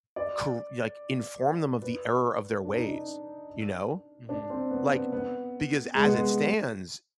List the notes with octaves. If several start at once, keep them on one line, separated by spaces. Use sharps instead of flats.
D5
B4
D4
D#4
D4
D4
C4
B3
B3
B3
G#3
B3
G#3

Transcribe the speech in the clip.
cor- like inform them of the error of their ways you know Mhm. like because as it stands